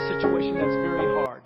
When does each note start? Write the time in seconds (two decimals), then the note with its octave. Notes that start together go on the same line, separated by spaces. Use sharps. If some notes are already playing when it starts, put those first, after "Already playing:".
Already playing: C#3 C#4 A#4
0.22 G#3 C#4
0.54 C#5
0.61 C#3 C5
0.99 G#3 C#4